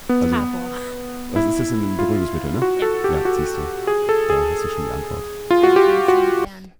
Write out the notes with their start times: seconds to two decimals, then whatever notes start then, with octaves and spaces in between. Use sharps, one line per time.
0.09 B3
1.36 E4
1.99 F4
2.62 F#4
2.82 A4
3.04 G4
3.25 F#4
3.87 G#4
4.09 A4
4.30 G#4
5.51 F4
5.63 F#4
5.76 G4
6.08 F#4